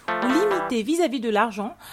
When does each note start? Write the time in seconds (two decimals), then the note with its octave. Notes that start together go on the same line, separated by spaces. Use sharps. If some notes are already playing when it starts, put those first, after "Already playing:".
0.08 F3 A3
0.22 G3
0.30 F3 A3
0.51 E3 G3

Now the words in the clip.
ou limitées vis-à-vis de l'argent